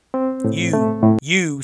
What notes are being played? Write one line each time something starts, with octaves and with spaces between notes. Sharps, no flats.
C4
A2
A3
A2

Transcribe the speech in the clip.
You, you,